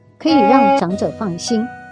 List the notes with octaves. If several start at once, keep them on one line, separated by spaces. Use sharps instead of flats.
C#4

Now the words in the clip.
可以让长者放心。